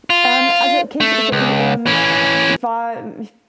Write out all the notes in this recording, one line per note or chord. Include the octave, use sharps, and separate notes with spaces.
F4
A3
C#2
E3 C#4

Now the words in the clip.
Ähm, also, okay, ich, ich, ich, ähm, ich war, ich